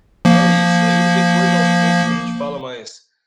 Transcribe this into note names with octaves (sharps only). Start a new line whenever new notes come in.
F3 A#3